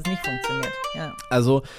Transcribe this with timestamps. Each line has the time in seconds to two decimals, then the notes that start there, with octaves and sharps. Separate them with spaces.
0.05 F4
0.24 G4
0.44 A#4
0.63 C5
0.84 D5